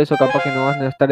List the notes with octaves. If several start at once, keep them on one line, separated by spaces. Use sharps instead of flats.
G5
C5
G#5
F5